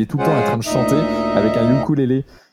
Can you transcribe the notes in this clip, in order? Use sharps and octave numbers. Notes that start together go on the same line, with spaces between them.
G#3 C#4 F4 G#4 C5 F#5
D2 A#2 D#4 D#5 E5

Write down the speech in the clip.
est tout le temps en train de chanter avec un ukulélé.